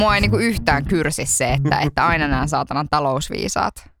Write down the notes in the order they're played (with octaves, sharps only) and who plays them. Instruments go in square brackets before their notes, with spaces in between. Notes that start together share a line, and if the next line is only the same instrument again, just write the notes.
[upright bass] C3
A#2
G#2
A#2
C3
A#2
C#3
D#3
D#3
F3
D#3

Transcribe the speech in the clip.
mua ei niinku yhtään kyrsi se, että, että aina nämä saatanan talousviisaat.